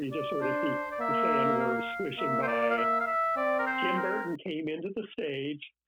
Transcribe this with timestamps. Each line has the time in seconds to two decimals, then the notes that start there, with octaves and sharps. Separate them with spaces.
0.12 D5
0.41 D4 C5
0.92 D5
1.00 A#3 E5
1.60 F5
2.19 A#3 E5
2.43 C5
2.48 D5
2.70 F5
2.78 E5
3.00 F5
3.07 E5
3.37 C4 D5
3.59 A#4
3.67 C5
3.97 A#4